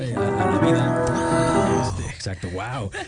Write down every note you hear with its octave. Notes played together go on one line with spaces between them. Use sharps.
B2
G3 G4
E2
F#3 F#4
E2
D4
B2 E3 E4
B2
E2
E2
B2 E3 E4
B2
G3 G4
E2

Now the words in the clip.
Eh, a, la vida. Este, exacto, wow.